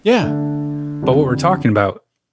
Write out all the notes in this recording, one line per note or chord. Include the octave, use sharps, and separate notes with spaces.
D3 A3 D4
F2 D3 G3 D4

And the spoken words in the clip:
Yeah. But what we're talking about